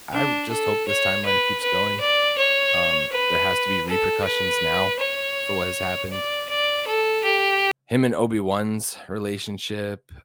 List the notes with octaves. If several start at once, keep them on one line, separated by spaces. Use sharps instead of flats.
D4
A4
C#5
B4
B4
D5
C#5
B4
A4
B4
C#5
D5
D5
A4
G4